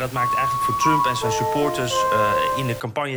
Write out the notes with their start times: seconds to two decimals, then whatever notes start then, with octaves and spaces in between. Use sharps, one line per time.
0.14 C#6
0.81 B5
1.22 A4 D#5
1.61 F4
1.91 C5
2.25 D5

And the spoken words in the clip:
dat maakt eigenlijk voor Trump en zijn supporters uh, in de campagne